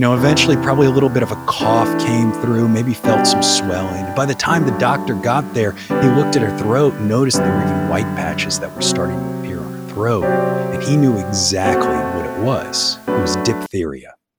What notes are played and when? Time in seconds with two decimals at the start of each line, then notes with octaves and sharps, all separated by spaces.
0.16 E2 C3 E3
1.60 E3 A3 D4
3.03 B2 G3 D4 G4
4.47 G2 F#3 A3
5.90 D3 G3 B3 D4
7.33 F#2 D3 G3 B3
8.76 C3 F#3 C4
10.20 C3 F#3 C4 G4 D5
11.63 B2 A3 C4 F#4
13.07 F#3 A3 D4 F#4 B4